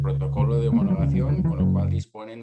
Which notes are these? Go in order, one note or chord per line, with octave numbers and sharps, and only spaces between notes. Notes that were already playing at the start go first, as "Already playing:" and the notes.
Already playing: C#2 C#3
D2 C#3
A#3
G3
F#3
D2 C#3 E3
F#3
D3
F#3
E3
F#2 C#3 F#3